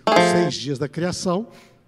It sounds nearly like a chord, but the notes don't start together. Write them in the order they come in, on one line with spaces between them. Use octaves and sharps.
A3 G#4 F3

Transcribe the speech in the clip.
os seis dias da criação